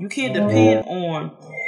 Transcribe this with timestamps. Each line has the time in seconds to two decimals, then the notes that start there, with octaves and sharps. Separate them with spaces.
0.22 C3
0.33 G#3
0.45 A2